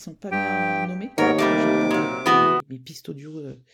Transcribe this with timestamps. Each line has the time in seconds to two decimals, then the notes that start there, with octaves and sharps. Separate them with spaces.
0.31 G2 G4 G5
1.18 D#2 G#2 B3 A#4 C#5
1.38 C3 G3 A3 A#3 D6
1.91 A#2 F#3
2.26 E2 B3 F#4